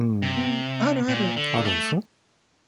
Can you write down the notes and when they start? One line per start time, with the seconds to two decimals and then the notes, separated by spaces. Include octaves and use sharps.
0.22 C3
1.08 A#2
1.37 D3
1.65 A3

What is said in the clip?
うんん、あるある。あるんです